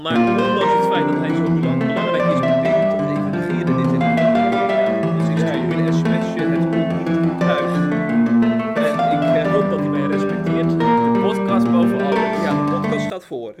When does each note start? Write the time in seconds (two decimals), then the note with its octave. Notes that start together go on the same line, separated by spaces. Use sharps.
0.10 A#2
0.16 F4
0.27 G3
0.38 C5
0.45 G3
0.61 G3 A#4
0.78 F2
0.95 D3
1.13 F2
1.29 E3
1.46 E2
1.63 C3
1.81 A3
1.97 F3 C5
2.14 E2
2.20 D5
2.31 C3
2.43 E2 E5
2.65 G3 E5
2.82 G2
2.99 D3
3.16 G2
3.33 F3
3.50 E2
3.67 C3
3.84 E2
4.00 A#2 F5
4.17 A#2 E5
4.35 G3 F5
4.52 G3 F5
4.69 G3 E5
4.86 A2
5.03 E3
5.20 A2
5.37 A3
5.54 E2
5.71 E3
5.88 E2
6.05 A3
6.21 F2
6.39 E3
6.55 F2
6.73 A3
6.90 F2
7.06 E3
7.23 F2
7.41 F3 D5
7.58 F2
7.75 D3
7.92 A3
8.09 A#2
8.26 A#2
8.42 A3
8.59 A3
8.76 A3 D5
8.94 E2 F5
9.11 D3
9.22 E5
9.28 E2
9.44 G3 D5
9.61 G2
9.78 D3
9.95 G2
10.13 G3
10.29 E2
10.46 E3
10.63 E2
10.80 A#2 A#4
10.97 A#2
11.15 G3
11.31 G3
11.48 A#2
11.65 A#2
11.82 G3
12.00 G3
12.12 A#4
12.16 A3 A4
12.33 G2
12.51 D3
12.67 G2
12.84 A3